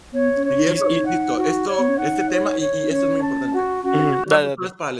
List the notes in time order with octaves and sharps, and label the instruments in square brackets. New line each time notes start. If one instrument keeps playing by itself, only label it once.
[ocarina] B3 [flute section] C#5
[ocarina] C#4
[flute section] C#5
[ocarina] C#4
D#4
[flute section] C#5
[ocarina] D#4
[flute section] F#5
F#4
C#5
[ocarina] B3
C#4
[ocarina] D#4 [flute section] F#5
[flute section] C#5
C#5
[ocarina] D#4
[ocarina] C#4 [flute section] C#5
[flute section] A5
F#4
[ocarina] C#4 [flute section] F#4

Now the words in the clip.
Y eso, insisto, esto, este tema, y, esto es muy importante, no es para la